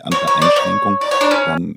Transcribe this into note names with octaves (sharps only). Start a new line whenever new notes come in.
C#5
C#5
D5
C#5
D5
C#5
D4
C#4